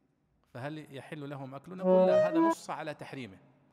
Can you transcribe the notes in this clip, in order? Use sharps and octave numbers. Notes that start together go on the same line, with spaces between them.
F#3
D#5
E4